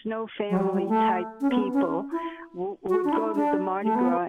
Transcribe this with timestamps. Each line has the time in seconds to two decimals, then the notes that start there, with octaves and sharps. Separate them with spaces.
0.50 F#3
0.57 G3
0.73 G3
0.88 A3
1.41 C#4
1.50 B3
1.73 C#4
2.12 E4
2.89 F#4
3.05 D4
3.12 E4
3.35 D4
3.82 A3
3.95 B3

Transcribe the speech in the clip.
no family type people w- would go to the mardi gras